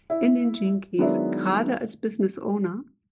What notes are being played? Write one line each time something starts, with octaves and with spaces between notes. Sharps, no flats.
E4
D#3 F#3 G#3 B3 D4 E4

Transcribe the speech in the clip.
in den Gene Keys, gerade als Business Owner.